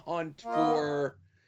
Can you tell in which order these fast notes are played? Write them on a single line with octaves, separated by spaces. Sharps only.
A#3 F4 D#5 B3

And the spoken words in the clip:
hunt for